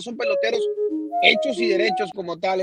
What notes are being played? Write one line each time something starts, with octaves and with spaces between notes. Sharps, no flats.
C#5
G#4
G#4
D#4
F5
D#5
F4
F#5